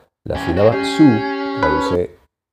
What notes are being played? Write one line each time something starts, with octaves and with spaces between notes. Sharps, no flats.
C#4 G4
G#3 F#4
C#4 G4 G6 C7
B4 A5 C#6 D#6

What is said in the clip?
La sílaba su traduce